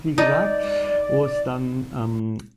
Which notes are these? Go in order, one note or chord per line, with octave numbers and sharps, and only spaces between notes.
D#4 D5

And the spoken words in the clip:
wie gesagt, wo es dann ähm,